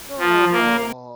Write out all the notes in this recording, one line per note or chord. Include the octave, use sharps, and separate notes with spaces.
F3
A#3